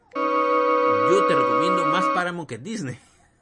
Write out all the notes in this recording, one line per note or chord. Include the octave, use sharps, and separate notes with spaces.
C#4 D#4 B4 C#5